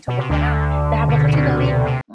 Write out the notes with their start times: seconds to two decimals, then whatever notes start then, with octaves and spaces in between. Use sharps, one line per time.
0.08 B2
0.18 C3
0.30 D2 D3
1.08 B2
1.27 B2
1.32 C3
1.59 B2
1.85 C3